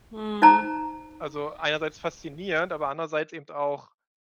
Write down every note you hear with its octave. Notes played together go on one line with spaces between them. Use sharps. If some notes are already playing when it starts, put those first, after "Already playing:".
D#4 C5 A5 A#5